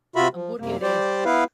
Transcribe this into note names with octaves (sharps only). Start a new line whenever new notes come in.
C3 F4 F#4 E5 B5
F3
F#2 C3 A#3
G3 G4 C5 D5
B3 E4 B4 F5